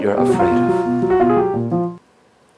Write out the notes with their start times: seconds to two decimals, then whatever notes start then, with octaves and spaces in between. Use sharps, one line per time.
0.16 B2 G4
0.28 F#4
0.34 F#3
0.39 F4
0.50 B2
0.68 F#3
0.85 B2
1.02 F#3
1.10 F#4
1.19 B2 F4
1.29 G#4
1.36 F#3 G4
1.54 A#2
1.71 F3